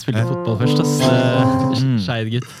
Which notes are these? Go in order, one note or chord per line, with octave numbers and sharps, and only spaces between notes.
F3
D3 B3
C3 F3
C#3 C4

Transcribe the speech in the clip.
Spilte eh? fotball først. ass. Det- Skeid gutt.